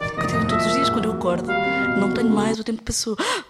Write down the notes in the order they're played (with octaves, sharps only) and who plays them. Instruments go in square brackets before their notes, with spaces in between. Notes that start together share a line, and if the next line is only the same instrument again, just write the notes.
[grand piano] D#3 [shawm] D5
[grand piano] F1 [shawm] D#5
[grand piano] D#2 [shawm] D#5
[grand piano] F3 [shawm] E5
[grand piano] A#3
G#2
F#3
A#3
D#3
[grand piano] G3 [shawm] F5
[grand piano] C4
B2
F#3
A3
C#3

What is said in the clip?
Eu digo, todos os dias quando eu acordo, não tenho mais o tempo que passou.